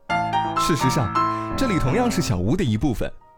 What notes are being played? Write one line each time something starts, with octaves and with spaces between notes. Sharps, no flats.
A1 F5 A5
G5 A#5
E3
C6 E6
A1 A#5 D6
A2 C6 E6
F1
C3